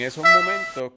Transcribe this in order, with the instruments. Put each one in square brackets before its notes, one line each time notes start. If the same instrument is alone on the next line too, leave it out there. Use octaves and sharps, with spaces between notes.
[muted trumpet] E5